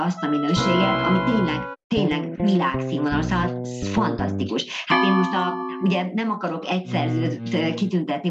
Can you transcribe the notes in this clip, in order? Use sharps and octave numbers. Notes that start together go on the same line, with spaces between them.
E5
B1 C3 A#3 C#4 E4 B4 C6
D3
E3
F3
C3
B1
B2
G2
A#2
G2
C4 F#4 A5 C#6 D6
B2
A#2